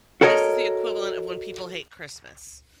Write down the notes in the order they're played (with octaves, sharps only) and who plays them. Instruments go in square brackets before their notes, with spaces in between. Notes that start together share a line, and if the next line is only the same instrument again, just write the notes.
[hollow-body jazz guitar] F#4 A4 A#4 C#5 D#5